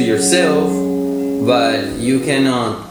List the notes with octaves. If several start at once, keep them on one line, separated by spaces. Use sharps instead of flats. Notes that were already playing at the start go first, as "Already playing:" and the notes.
Already playing: F#3 C#4 G#4 C#5 F#5
F#3 C#4 G#4 C#5 F#5
G#3 C#4 G#4 C#5
G#3 C#4 G#4 C#5
D#4 F#4 B4
D#4 F#4 B4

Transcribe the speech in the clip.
yourself, but you cannot